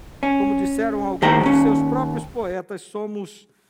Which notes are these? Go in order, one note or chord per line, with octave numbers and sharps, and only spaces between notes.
C#4
A2 D#3 G4 C5 G5 A#5
D#2 C#4